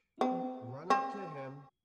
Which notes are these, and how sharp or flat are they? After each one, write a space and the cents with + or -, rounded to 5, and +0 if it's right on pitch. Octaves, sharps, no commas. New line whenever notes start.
C4 -40
C4 +35